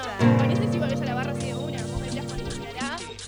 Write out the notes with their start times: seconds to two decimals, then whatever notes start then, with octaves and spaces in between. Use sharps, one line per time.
0.19 G2 A#2 C#3 A#3 C4